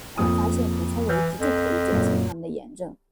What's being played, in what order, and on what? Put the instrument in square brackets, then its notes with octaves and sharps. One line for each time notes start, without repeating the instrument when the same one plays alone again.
[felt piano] F2 A#3 D#6
[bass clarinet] E3 [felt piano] G#5 F6 G6
[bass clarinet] F2
[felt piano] F#2 A#2